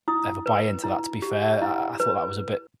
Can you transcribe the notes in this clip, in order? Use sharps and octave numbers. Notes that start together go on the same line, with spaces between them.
E4 D#6
B4
E4
G4
E4
B4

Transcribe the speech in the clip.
ever buy into that. To be fair, I, I thought that was a bit